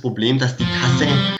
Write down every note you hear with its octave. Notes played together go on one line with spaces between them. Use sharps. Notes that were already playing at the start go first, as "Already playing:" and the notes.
F3
C3
G3